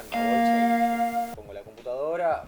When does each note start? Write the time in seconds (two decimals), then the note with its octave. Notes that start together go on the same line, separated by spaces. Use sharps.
0.14 A#3 F5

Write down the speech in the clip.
en una bolsa, y yo pongo la computadora.